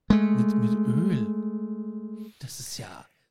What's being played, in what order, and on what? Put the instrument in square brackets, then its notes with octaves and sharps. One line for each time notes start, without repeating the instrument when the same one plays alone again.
[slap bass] G#3 A3